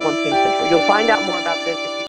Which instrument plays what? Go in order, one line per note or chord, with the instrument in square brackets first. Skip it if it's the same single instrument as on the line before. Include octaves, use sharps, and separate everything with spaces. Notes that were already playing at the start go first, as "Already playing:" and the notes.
Already playing: [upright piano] E4 [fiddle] D5
[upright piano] G4
D4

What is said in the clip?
1 p.m. Central. You'll find out more about this if you